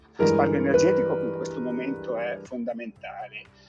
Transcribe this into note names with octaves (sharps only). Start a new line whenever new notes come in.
G2 E3 G#3 A#4
B4